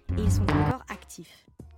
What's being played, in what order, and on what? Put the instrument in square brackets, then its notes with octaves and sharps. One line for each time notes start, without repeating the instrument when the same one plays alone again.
[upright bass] F2
G2
D3